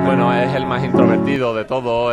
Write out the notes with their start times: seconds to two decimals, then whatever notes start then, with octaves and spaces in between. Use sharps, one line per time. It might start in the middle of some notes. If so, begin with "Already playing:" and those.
Already playing: F#2 C#3
0.94 A2 F#3 C#4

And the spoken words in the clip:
Bueno, es el más introvertido de todo.